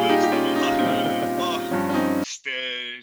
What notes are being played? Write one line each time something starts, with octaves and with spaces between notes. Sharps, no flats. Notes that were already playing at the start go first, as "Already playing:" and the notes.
Already playing: A#2 G3 F4 G#4
D#4 G4
G4
C#4 F4
D#4
F4
A#2 G3 C4 D#4
G2 F3 C#4
C#4
C4 D#4